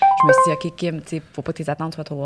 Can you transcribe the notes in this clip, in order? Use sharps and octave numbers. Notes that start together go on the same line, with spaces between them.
G5
B5
C6
C5
C6